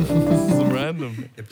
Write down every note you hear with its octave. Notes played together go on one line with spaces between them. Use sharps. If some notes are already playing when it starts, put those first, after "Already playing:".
Already playing: C2
E3 D4
D4
G3 E4
C3 D4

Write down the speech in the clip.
das ist so random.